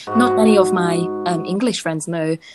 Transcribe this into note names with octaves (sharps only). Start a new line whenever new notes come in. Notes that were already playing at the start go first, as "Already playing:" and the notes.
G#2 F#4